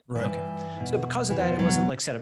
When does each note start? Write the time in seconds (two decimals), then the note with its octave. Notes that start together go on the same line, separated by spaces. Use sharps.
0.15 G2 E3
0.77 E2 B2
1.30 E3
1.39 E2 B2 F3
1.59 F#3